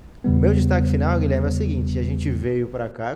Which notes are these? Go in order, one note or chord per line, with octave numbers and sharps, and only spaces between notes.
E2 C#3 G3 B3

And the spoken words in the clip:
Meu destaque final, Guilherme, é o seguinte: a gente veio para cá